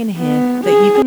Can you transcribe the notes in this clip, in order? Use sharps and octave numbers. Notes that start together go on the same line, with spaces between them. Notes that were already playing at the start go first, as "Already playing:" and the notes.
B3
G#4